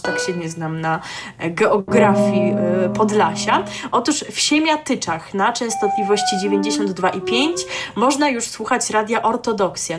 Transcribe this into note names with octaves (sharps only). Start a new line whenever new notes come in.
B4
B2 G3 G#3
G5
F#5
D4
D#6
F#4
C5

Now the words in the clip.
tak się nie znam na geografii Podlasia. Otóż w Siemiatyczach na częstotliwości 92,5 można już słuchać radia Ortodoksja.